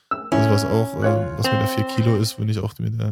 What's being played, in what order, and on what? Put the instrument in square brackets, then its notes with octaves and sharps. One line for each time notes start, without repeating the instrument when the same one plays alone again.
[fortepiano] E6
[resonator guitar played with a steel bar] C#4 [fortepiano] E4
[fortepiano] F4 C#5 F#6
[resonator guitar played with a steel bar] C4